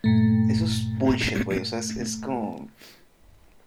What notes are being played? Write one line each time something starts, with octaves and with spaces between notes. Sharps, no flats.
G2 A#2 A3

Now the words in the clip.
Eso es bullshit, güey. O sea, es, es como.